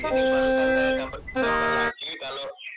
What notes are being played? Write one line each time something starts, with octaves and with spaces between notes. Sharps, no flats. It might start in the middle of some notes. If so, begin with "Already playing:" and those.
D#4
C4
C4
A#3 D#4